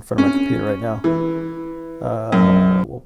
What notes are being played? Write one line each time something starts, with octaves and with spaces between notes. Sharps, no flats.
C#4
E3
F#2